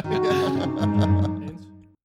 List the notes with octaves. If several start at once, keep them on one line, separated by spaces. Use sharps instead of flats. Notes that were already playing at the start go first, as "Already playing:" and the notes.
D#3 F#4
C#3
C#4
C3 D#4
G#2
G#2
F#2